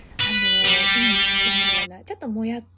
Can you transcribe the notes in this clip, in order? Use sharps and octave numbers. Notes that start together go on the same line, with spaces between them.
B4
G3